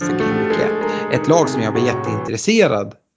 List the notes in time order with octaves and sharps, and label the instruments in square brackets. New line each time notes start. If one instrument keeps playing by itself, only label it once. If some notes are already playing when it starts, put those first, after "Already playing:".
Already playing: [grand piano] D3 F3
[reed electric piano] F#4
[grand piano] A3
[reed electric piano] G4
[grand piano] G#3 [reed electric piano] A4
[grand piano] G#3 [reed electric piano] A#4
[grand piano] D#3 [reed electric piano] A#4
[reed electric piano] G#4
[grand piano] C3
[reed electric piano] G#4
[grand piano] A2 [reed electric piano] F#4
[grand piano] E3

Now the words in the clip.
för Game Week 1. Ett lag som jag var jätteintresserad